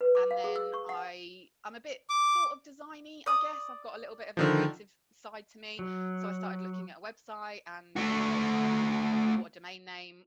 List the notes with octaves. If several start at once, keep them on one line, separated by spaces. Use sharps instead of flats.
B4
D6
F5
G#4
E6
C#6
F#5
D6
D5 D#6
D3 D#3 F3
F#3
A3 F#4